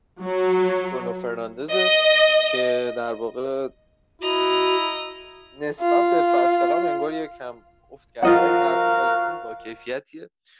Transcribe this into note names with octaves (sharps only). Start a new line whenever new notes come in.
F#3
D#5
E4 F#4 D#5 A#5
F4
F3 F4 F#4 A#4 D#5 F5 F#5